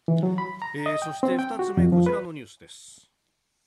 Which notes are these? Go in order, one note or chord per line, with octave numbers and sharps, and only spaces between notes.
E3
F#3
B5
A#5
D#5
G5
C4
G5
F#4
F2
F3
B4